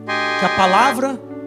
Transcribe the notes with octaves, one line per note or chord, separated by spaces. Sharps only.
G4 D#5 G#5 C6